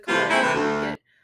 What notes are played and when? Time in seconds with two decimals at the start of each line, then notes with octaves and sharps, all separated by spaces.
0.08 A2 C3 E3 F3 G3 F4
0.30 G#3 A3 C4 D#4 E4
0.42 A2 C3 E3
0.54 D2